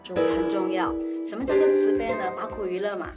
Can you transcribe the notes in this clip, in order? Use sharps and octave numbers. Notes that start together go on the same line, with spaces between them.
E4 G#4 A#4 B4 D5
D4 G4 G#4 C5
D#4 C5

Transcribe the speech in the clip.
重要，很重要。什么叫做慈悲呢？把苦娱乐嘛。